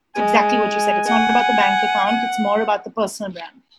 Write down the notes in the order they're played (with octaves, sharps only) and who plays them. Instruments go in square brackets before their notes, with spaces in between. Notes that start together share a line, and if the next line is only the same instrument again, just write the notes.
[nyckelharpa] G#3 [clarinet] G#5
[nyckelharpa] F#5
F#5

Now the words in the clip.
It's exactly what you said. It's not about the bank account. It's more about the personal brand.